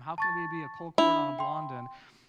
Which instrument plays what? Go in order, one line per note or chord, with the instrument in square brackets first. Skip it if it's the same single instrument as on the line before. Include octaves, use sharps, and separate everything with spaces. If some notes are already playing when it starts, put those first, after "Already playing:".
[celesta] A5 C#6 A6
[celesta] D4 F7 [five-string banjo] E4
[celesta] G5 C6